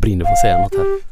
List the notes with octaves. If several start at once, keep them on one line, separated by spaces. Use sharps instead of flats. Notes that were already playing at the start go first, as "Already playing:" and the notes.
F5
G4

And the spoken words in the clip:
brinner för att säga något här